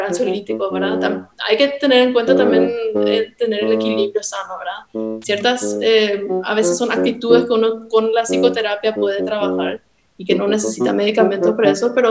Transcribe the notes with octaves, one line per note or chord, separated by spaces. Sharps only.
F3
F#3
A2
F#2
F#2
G#2
F#2
G#2
A2
A2
G#2
F#3
F3
F#2
F2
F#2
G#2
F#2
F#2
F2
F#2
A2
B2
F#3
F3
D3